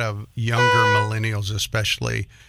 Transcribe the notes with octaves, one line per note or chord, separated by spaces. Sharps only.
B4